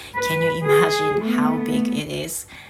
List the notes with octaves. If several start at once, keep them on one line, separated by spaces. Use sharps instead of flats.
B4
G#4
A3 B3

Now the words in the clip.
Can you imagine how big it is?